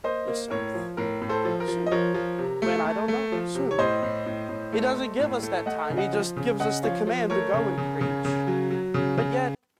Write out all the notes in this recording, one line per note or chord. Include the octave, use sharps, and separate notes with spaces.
A#3 C5 D#5
A#3
A2 A#4 C#5
F3
A2 A#4
A2
A4 C5
F3
A#4
F3
D#5
F3 A#4 C#5
F3
C3
A3
A3
A3
F3
C3
C#5
A2 C5 D#5
A2
A2
A2
A3
A3
A2
A3
A3 D#5 F#5
C#3
D#5 F#5
F3
C#3
C#3 D#5 F#5
F3 C#5 F5
F3
A3 A#4 C#5
C#3
C#3
C#3
C#3
F#3
F#3
C#3
C#3